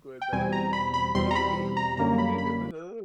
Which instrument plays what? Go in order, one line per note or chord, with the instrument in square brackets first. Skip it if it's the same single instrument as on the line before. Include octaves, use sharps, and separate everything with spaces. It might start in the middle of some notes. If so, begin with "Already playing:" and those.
[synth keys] G5
E2 B2 G3 C4 G#5
A#5
B5
B5
E2 B2 G3 C4 C6
A#5
B5
A#5
F#2 D3 G3 A#3 C#4 A#5
B5
B5